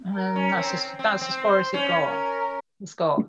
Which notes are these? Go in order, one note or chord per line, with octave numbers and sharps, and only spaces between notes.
A#4
C#4
C4
C4
C4
C5
C#4
A#4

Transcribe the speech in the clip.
Um, that's as that's as far as it got. It's got.